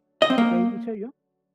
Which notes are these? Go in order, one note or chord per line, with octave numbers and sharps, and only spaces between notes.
D#5
C4
A#3